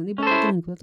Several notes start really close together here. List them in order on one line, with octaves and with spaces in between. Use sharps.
C#4 A4 C5 E4